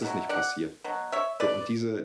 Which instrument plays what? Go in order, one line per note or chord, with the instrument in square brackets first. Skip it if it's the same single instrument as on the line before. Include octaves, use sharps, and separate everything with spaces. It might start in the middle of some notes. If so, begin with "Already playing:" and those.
[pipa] B2 F#3 E4
D5 F#5
B2 F#3
C#5 E5
B4 D5